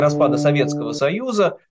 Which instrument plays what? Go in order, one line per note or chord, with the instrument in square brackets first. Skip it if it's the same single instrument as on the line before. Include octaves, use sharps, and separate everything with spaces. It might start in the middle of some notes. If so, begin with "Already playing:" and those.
Already playing: [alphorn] D3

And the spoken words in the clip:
распада Советского Союза.